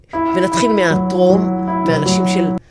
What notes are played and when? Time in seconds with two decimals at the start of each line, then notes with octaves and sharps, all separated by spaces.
0.13 E4
0.52 E4
0.90 F#3
1.30 F#3
1.68 E4
2.06 F#3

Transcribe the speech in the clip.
ונתחיל מהטרום. מאנשים של